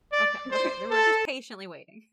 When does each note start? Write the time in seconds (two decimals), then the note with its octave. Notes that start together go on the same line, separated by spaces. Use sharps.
0.12 D5
0.51 C5
0.90 A4